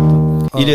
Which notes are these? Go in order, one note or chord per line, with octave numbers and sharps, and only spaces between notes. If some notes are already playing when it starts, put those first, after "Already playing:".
Already playing: D#2